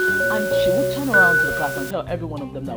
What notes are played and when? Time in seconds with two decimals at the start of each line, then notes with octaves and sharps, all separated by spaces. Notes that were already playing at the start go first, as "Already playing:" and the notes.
Already playing: F#4 F#6
0.20 C#5
0.51 C#5
0.82 F#4
1.13 A#4 F#6
1.44 C#5
1.75 F#4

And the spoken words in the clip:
And she would turn around to the class and tell every one of them that